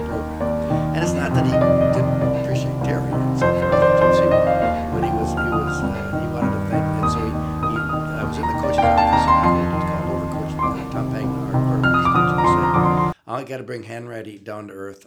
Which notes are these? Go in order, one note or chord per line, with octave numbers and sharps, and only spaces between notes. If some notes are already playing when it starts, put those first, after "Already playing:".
Already playing: D#2 A#4
D#3
D#2 D5
D#3
F2
C3 D#3
D#5
F2 D5
D#5
C3 D#3
C2 D5
C3 D#3
C2
C3 D#3
F2 C5
C5
D#3 D5
C5
F2 C5
D5
D#3 D#5
F5
D#2 F5
D3 F3
G5
D#2
F6
D3 F3 D#6
F6
G2
D#3
G2
D#3
D#2 D#6
D#3
D#2 D#6
F6
D#3 D#6
D#2
A#5
D#3
D5
G5
D#2 F5
A5
D#3 A#5
C6
F2 C6
D#3
F2
D#3
C6
C2 D6
C3 D#3
C2
C3 D#3
F2 F6
D#6
D6
D3 F3 D#6
A#5
F2 C6
A#5
D3 F3 D6
C6
C6